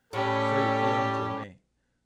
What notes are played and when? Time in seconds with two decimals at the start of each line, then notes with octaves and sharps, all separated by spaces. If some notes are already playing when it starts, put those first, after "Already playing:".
0.13 A2 G3 C#4 G4 A4